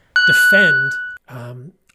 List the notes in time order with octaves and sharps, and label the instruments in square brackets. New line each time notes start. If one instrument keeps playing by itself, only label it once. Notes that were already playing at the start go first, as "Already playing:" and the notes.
[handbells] F#6